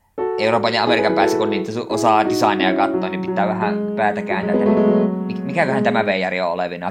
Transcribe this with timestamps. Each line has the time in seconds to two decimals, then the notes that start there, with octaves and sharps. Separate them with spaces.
0.18 F#4 A4
0.87 E4 G#4
0.98 G#4 B4
1.09 E4 G#4
1.21 F#4 A4
1.90 E4 G#4
2.24 D#4 F#4
2.58 C#4 E4
2.94 F#3
3.28 F#3
3.62 G#3
4.30 F#3
4.43 G#3
4.53 G#3 B3
4.65 F#3 A3
4.77 G#3
4.88 F#3
5.68 G#3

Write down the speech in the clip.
Euroopan ja Amerikan päässä, kun niitä osaa designeja katsoa, niin pitää vähän päätä kääntää, että mikäköhän tämä veijari on olevina.